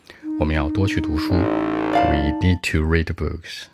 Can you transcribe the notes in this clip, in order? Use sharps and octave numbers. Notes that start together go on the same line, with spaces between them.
D#4
A1
D5 F5 A5